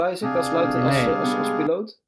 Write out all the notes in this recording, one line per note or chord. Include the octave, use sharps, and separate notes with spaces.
C3 D4 G#4 D5 F5 G#5
D3
C3
G3
B3
G#3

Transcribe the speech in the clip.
bij zich als, luiten, als, Nee. eh, als, als piloot?